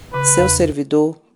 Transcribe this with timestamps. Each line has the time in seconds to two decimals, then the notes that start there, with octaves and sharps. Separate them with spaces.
0.14 C#3 B4
0.38 E2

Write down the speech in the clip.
seu servidor,